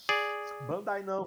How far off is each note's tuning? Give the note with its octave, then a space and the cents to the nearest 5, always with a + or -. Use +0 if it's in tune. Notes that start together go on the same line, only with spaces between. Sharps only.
G#4 +0 D5 +0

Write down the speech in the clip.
Bandai não.